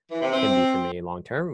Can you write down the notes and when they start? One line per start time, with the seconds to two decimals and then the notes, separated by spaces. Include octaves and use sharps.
0.11 E3
0.22 C3
0.33 C4